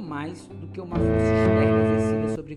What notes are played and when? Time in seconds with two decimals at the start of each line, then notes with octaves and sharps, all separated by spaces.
0.95 E2 A2
1.45 F#2